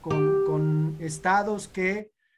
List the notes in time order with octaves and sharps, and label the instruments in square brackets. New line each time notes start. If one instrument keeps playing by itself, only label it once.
[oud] G4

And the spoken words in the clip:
Con, estados que